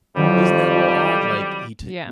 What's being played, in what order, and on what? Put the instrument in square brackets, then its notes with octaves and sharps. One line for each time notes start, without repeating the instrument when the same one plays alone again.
[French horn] F2 [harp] D#3 F#3 E4 [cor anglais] G3